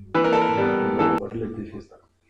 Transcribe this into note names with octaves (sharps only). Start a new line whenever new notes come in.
E3 B4
A#4
A4
A#4
G3 B3
E3 A4